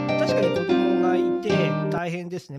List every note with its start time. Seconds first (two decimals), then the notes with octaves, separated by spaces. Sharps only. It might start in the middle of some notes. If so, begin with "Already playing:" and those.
Already playing: C3 G3 A#3 D4
0.08 D#5 G5
0.29 C5 D#5
0.43 A#4 D5
0.56 G4
0.69 A#2 G3 C4 D#4 F4
1.49 D#3 G3 D4 G4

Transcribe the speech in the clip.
確かに子供がいて大変ですね。